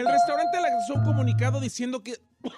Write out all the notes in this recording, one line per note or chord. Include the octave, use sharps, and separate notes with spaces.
F5
A2